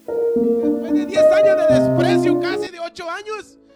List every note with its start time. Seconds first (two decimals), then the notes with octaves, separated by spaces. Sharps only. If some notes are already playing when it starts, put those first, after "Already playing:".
0.08 A#4
0.36 A#3
0.63 D4
0.89 D4
1.16 D#5
1.43 D#5
1.69 C3
1.97 F4
2.24 D4
2.51 G#4